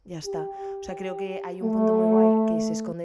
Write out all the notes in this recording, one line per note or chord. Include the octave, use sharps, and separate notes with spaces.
G4
A3